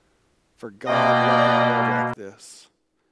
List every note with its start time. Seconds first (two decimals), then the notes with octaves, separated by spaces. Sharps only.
0.87 B2 A#3 D5 D#5 G5